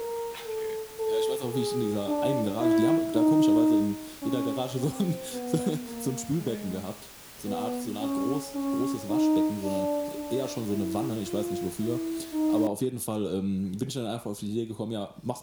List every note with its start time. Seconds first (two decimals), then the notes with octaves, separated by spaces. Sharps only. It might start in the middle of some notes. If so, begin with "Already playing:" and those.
Already playing: A#4
0.46 A4
0.99 A4
1.54 G#4
2.07 D4
2.61 E4
3.15 D#4
4.23 C#4
4.77 C4
5.31 B3
5.85 A#3
6.39 G#3
7.47 B3
8.00 C#4
8.55 C#4
9.09 D#4
9.63 D4
10.16 D4
10.71 E4
11.24 F4
11.79 E4
12.33 D#4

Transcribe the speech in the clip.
Okay. Ja, ich weiß auch, wie ich in dieser einen Garage, die haben da komischerweise in jeder Garage so ein, so, so ein Spülbecken gehabt. So eine Art, so eine Art groß, großes Waschbecken, so eine, eher schon so eine Wanne, ich weiß nicht wofür. Aber auf jeden Fall ähm, bin ich dann einfach auf die Idee gekommen, ja, mach's